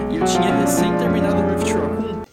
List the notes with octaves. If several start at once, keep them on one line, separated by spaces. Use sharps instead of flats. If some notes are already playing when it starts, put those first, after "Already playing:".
Already playing: B1 G#3
B1 F#3 F#4
F3 F4
B2 C#4
D4
F3 G#3 F4
D4
F2 C#4
D4
F2 G#3 G#4
F3 A3 A4
G#3